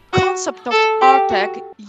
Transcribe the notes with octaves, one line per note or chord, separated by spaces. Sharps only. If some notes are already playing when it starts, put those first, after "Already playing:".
F#4
A4
G4
F#4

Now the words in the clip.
concept of Artek